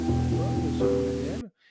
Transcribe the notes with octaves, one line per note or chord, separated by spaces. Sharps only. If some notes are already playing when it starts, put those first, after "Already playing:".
Already playing: E2 G5
E1
E1
E1
C#3 G4 B4